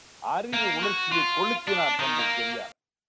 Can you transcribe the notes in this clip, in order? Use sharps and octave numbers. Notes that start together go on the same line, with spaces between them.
A#3
F#4
F4
D4
D#3
A#3